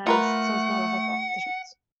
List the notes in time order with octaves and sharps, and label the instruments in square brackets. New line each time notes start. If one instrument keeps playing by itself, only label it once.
[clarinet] A3 [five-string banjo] F4 A#4 B4 [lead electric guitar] F#5